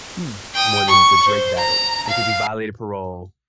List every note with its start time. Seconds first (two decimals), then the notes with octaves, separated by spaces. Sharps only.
0.54 G5 D#6
0.88 C#6
1.26 C5
1.58 A#5
2.09 F5